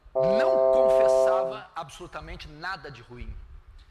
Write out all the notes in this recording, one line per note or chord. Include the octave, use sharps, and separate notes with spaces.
C3